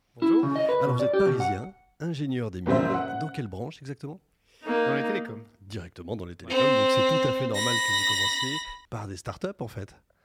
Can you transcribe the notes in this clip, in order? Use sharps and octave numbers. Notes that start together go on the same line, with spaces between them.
E4
C#3
D#5
B4
B2
D5
G4
B2
F#5
F#1 A#2 G3 C5 E5
F#5
A#3 D#4
C4
B5 A#6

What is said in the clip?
Bonjour. Alors vous êtes parisien, ingénieur des mines. Dans quelle branche exactement? Dans les télécoms. Directement dans les télécoms. Donc c'est tout à fait normal que vous commenciez par des startups en fait.